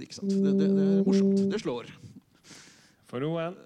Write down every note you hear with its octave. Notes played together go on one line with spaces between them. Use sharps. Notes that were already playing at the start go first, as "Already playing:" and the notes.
G3
G3